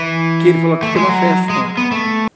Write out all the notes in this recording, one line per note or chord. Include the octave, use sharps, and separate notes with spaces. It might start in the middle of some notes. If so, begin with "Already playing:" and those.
Already playing: E3
A3
G#3
F#3
G#3
B3
A3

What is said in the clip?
que ele falou: aqui tem uma festa lá.